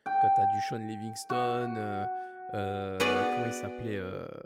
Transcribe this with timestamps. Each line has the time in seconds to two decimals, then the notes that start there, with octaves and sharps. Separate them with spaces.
0.06 G5
1.30 F#4
3.00 B3 F#4 G#4 B4 D5